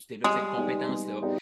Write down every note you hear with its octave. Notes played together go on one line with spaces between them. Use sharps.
G3 G#3
B3 D#4 G4 D5
G3
B3 D#4 G4 D5